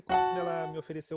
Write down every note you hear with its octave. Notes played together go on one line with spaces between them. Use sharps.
F#4 F#5 A5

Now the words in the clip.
e quando ela me ofereceu